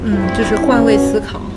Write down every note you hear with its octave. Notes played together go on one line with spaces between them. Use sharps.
A2 A3 C4 E4
B2 C#4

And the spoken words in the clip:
嗯，就是换位思考。